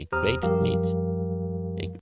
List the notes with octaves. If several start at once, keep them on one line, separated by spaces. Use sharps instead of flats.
E2 G4 C5 A#5 D#6 F6
F#2 F3 G3 G4 A#4 F5